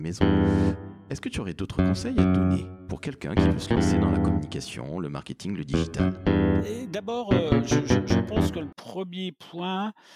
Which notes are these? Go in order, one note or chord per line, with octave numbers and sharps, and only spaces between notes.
E2 G2
F#2
F#2
E2 G2
A#2
E2 G2
E2
F#2
E2 G2
G2 B2
A#2 C#3
B2 D3
G2 B2
F#2 A#2
E2 G2